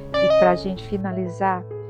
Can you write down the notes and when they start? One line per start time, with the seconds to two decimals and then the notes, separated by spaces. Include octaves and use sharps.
0.14 D5
0.30 D#5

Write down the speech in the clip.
E para a gente finalizar,